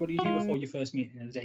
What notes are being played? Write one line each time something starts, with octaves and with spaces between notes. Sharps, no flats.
F#4
G#3 F4